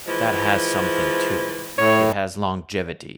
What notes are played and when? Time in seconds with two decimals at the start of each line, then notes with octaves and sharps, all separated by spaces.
0.07 E3 F3 G#3
1.78 A2 C#5